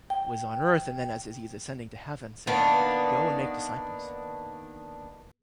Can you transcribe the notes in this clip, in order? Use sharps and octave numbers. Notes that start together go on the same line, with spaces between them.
G5
D#3 A#3 B3 D4